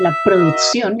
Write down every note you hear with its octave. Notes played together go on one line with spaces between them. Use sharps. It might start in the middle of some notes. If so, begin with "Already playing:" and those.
Already playing: E5
F#4 A#4 D#5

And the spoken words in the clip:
la producción,